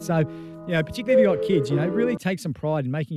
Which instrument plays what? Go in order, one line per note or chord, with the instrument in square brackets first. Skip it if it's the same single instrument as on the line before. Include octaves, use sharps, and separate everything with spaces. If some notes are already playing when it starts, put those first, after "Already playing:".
Already playing: [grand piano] E3 G#3
[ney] C5
A4
G#4
[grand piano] E3 B3 D4 A4 [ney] F4
[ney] G#4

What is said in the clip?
So, you know, particularly if you've got kids, you know, really take some pride in making